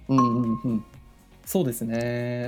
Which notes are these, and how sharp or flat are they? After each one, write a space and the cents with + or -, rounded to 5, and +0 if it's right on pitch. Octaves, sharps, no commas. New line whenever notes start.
C6 +40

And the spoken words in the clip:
うんうんうんそうですね。